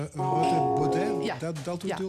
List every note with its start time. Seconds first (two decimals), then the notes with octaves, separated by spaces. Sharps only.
0.19 F#3
0.30 A#2
0.42 C#3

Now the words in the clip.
Rutte-Baudet, ja, dat, dat doet, ja.